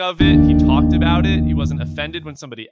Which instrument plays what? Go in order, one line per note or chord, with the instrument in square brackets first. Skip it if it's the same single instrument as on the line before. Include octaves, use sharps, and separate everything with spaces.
[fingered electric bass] F1 D#2 D4